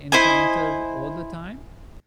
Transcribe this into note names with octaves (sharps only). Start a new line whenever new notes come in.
E4 C5 D#5 G#5